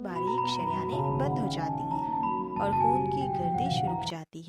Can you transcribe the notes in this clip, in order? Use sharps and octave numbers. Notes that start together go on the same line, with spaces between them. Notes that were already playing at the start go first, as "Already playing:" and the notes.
Already playing: B3
B2 B5
B2 A#5
B5
B3
A#5
F#2
B5
F#3
A#5
C#3 A5
B5
G#1
A#5
D#3 F#5
F5
C#4
G5
D#3 G#5
A5
D#3
A5
C#4 A#5
A5
A#3
A5
F#3 B5
A#3
F#1 A5
B2 A5
G#5
G3
B2
F#3 G5
G5
F2
G5
F2 F#5
F5
D3
F#5
E3 A#5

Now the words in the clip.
باریک شریانیں بند ہو جاتی ہیں اور خون کی گردش رک جاتی